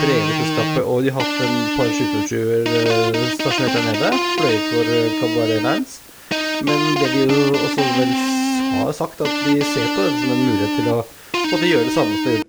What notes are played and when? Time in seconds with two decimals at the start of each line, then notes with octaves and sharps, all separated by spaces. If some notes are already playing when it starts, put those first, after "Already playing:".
Already playing: D#3
1.20 D4
2.66 D#4
2.86 D#4
2.90 F4
3.14 D#4
3.40 D#4
3.51 F4
3.58 D#4
3.68 C4
3.77 D4
3.94 D#4
4.12 F4
4.38 F4
4.49 D#4
6.32 D#4
6.68 F4
6.96 F4
7.05 D#4
7.30 D4
7.54 D4
7.78 C4
9.25 D4
9.61 D4
11.34 F4
11.44 D#4